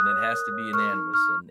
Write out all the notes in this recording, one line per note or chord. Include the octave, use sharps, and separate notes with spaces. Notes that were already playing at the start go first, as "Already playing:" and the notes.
Already playing: D#6 F#6
C#5
A#4
C#5
A#4 C#6 F6
D#4
D#4 C#6 F6